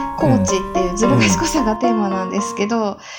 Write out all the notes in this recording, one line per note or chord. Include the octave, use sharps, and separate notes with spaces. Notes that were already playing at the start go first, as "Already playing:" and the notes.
Already playing: C#4 A#5 C6
C#5
G3 C6
F4 C#6
G3 C6
G3 A#5
F4 C6
F4 C#6
A#3 C#6
A#3 C6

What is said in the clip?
「コーチ」っていうずる賢さがテーマなんですけど、